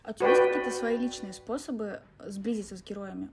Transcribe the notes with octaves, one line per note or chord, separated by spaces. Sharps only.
F#4 B4 D5 G5